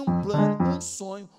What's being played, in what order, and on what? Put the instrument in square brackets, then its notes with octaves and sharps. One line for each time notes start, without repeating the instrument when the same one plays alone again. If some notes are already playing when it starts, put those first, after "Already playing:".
[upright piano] F2
D3 G#3
F2